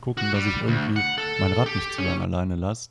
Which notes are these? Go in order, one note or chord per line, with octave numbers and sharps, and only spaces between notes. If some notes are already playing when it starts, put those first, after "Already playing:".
F#4
G3
D2
F#5
A4
G4
C#4